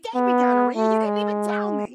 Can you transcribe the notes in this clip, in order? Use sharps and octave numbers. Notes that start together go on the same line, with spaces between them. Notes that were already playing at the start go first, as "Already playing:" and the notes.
B3
A3
G#3